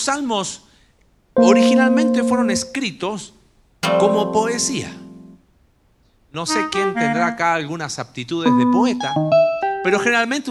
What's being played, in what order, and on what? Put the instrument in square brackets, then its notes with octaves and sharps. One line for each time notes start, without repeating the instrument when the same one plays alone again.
[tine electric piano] A#3 C5
[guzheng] F3 G3 A3 C4
[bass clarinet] D#4
G4
A#3
A#3
[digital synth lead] B3
B3
G#5
D#3
E5
G4